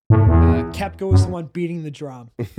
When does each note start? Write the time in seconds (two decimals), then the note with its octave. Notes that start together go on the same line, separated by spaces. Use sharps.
0.10 A2
0.27 E2
1.11 F#2